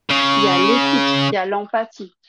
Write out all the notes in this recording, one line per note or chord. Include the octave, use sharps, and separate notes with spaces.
C#3